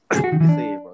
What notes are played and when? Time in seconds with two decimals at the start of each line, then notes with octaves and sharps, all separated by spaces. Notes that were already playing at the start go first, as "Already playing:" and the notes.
0.15 G#4
0.24 F#4
0.32 D#3
0.40 E3
0.49 D4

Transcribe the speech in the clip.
you can say it, bro.